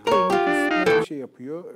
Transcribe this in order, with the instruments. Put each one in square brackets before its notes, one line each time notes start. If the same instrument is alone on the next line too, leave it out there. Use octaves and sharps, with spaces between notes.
[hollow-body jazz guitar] A#4 C#5
F4 G4
[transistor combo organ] D4
D#4 F5
[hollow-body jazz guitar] D#2 E3 [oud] A4 [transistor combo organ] G5